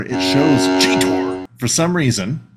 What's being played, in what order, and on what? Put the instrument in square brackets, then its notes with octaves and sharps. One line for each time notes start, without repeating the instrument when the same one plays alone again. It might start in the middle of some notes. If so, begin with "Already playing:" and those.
[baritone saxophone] F#2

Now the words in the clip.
It shows Cheetor for some reason.